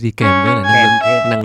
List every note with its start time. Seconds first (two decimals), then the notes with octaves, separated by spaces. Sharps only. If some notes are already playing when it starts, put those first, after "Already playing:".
0.21 C#4
0.65 G#5
1.03 E5